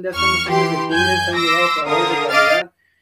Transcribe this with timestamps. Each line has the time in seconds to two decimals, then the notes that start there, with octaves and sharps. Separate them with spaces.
0.15 E2 C#6 F6
0.47 E3 G4 C6 C7
0.93 F#2 G#5 G6
1.36 C6 D6 E6 A#6
1.86 D3 A#4 F5 D#6
2.29 D#5 F5 D6 F6 A6